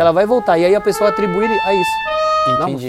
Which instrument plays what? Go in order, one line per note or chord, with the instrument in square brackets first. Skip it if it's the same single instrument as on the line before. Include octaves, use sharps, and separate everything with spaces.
[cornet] G#4
A4
A5
D#5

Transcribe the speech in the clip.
Ela vai voltar. E aí a pessoa atribuir a isso. Não, Entendi.